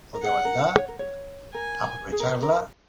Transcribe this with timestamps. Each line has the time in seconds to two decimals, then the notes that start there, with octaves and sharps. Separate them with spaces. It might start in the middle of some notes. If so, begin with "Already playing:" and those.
0.14 A#4
0.23 G#4 F#5
0.45 A#4
0.78 C#5
0.88 A#4
0.99 C#5
1.54 A#4 G#5
2.12 G#4
2.20 A#4
2.43 A#4